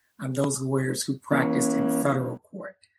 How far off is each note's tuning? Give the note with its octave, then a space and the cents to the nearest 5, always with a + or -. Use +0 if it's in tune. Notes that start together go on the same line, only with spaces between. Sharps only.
E3 +0 A#3 +40 C#4 +0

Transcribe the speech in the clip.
um, those lawyers who practiced in federal court.